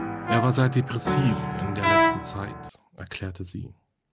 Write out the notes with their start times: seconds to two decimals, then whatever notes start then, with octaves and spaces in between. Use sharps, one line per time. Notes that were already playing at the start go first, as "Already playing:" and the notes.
Already playing: A1 G#2 E3 G3 B3
0.27 F4
1.05 E1 D2 D3 F#3
1.83 E4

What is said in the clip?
Er war sehr depressiv in der letzten Zeit, erklärte sie.